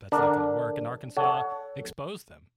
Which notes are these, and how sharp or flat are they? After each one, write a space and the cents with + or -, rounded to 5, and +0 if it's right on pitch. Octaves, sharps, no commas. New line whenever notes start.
D3 +10 D4 +0 A#4 +0
A4 +0 C#5 +30 F#5 +0